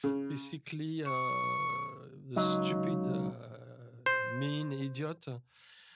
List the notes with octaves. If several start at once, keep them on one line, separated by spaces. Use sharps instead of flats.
C#3
C#6
C#2 F#3 D#4
C5